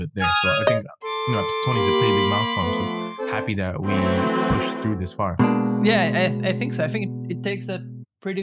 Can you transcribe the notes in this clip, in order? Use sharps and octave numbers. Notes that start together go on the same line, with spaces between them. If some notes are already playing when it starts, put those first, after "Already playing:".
G#5 D#6 F6 G#6
C#5
D#5
A4 C6 D6
A#3 G4 B5
F3 A3 B3
C4 D4 A4 C5
E3 F#3 A3 C4
B2 G#3 A#3 D4